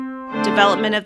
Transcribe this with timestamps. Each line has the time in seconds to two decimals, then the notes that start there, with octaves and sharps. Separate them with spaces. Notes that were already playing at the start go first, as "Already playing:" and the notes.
Already playing: C4
0.30 D3 A3 D4 C5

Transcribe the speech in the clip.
development of